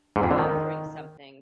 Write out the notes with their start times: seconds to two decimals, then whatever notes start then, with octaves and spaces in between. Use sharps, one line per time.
0.16 G#2
0.23 F2
0.31 D3
0.38 D#3